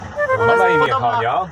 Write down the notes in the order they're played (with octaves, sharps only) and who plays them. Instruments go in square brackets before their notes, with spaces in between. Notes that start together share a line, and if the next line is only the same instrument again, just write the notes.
[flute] D5
C5
A#4